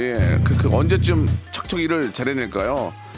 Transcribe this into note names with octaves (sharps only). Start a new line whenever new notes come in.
F2 A#2 D3 F#3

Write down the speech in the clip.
예, 그, 그 언제쯤 척척 일을 잘해낼까요?